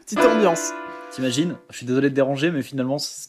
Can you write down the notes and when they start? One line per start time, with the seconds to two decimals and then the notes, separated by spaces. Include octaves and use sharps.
0.16 D4 E4 F4 B4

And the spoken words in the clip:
petite ambiance. T'imagines Je suis désolé de déranger, mais finalement,